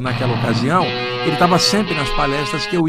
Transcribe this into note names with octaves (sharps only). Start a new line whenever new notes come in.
C2 A#2
B3 F#4
G#3